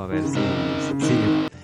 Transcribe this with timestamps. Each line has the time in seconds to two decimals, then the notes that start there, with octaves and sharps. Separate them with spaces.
0.12 D#3
0.24 C#3
0.35 C3 C4 D#4 A#4 D#5
0.48 C#3
0.91 C#3
1.02 D#3 C4 D#4 A#4 D#5
1.25 D#3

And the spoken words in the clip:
a ver si, si